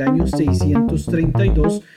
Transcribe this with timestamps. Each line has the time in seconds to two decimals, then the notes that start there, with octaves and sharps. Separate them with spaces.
0.07 C4
0.19 C2
0.33 D3
0.47 F#2
0.60 F#2
0.75 A#3
0.88 D2
1.07 A#1
1.23 F1
1.35 A#2
1.47 A1
1.64 G#3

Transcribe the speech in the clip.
año 632,